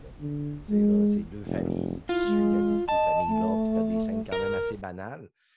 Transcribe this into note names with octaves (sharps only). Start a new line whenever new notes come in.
D3
G#3
F1
E4 F4
G#3
D#5 A5
A3
A#4